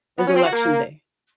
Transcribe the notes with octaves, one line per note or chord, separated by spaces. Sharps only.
B3
C#4
C4
F#4
A#3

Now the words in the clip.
is election day.